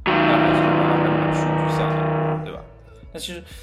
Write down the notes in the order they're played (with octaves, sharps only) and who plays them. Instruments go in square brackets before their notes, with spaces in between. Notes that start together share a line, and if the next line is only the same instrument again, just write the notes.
[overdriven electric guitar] D#3 F#3